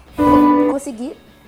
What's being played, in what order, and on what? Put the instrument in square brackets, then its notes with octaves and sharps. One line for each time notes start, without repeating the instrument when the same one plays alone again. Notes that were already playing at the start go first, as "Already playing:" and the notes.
[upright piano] D4 [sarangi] B4
[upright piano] B3
D4